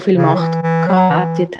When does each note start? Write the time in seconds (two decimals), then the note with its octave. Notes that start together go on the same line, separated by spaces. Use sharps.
0.15 C#3
0.34 F#3
0.39 E3
0.62 E3
0.87 F#3
1.09 E3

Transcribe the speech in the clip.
viel Macht hatte. Dort